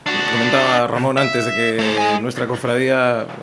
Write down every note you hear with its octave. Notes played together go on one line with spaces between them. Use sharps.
D4 F#4
E5
A3 C5
G#3 G#5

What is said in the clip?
comentaba Ramón antes de que nuestra cofradía,